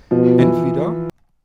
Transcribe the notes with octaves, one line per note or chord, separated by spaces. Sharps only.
B2 F3
E3